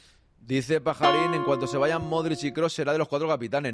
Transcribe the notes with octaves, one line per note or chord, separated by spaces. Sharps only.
F4 C#5 C6